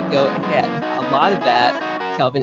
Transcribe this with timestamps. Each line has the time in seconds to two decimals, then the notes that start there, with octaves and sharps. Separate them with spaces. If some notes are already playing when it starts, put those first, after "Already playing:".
Already playing: F#2 E3
0.17 G#3 B3
0.43 G#3 B3
0.63 A#3
0.82 D#4 F#4
1.02 B3 D#4
1.22 A#3 C#4
1.41 E4 G#4
1.61 C#4 E4
1.75 E4
1.81 D#4 F#4
2.00 F#4 A#4